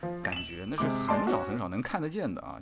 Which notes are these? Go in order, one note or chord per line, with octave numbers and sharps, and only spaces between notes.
F3
E7 F#7
C3 G#3 D6
G#3 D5 D#5 A5 C6
C#4 F#4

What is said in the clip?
感觉，那是很少很少能看得见的啊！